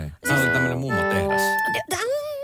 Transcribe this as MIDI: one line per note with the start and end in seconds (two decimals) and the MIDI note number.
0.25 0.79 40
0.25 0.67 71
0.90 1.57 55
0.90 1.16 69
1.29 1.78 81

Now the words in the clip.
Hän siis- oli tämmöinen mummotehdas.